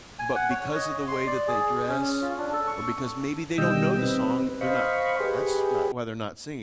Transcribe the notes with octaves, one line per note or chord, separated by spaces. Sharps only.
G#5
F#5
C#5
D#5
C6
D5
G#4
C#4
F4
D4
A4
C#6
B2 D#3 G3 D#5 G5 E6
C4 B4
C5 D#5 F5 B5 C#6
G4 G#4 B4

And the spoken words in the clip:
but because of the way that they dress, or because maybe they don't know the song, they're not, that's not why they're not singing.